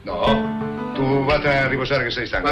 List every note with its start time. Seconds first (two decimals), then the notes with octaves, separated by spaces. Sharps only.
0.10 G#3
0.27 D3 A3
0.45 D3
0.61 D3
0.77 B3
0.94 D4
1.11 F#3
1.28 D4
1.46 A2
1.62 F#3